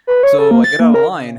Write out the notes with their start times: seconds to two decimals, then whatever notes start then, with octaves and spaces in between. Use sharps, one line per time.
0.07 B4
0.23 C#5
0.39 A4
0.51 A#3
0.64 A6
0.80 A#3
0.94 A#4